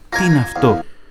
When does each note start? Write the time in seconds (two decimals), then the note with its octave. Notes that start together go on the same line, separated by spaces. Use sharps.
0.13 F4 A#4 G#5 G#6 A#6
0.56 E2 F5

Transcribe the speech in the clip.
Τι είναι αυτό,